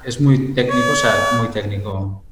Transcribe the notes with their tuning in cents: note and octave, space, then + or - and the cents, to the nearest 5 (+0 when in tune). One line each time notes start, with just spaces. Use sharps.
C#5 +45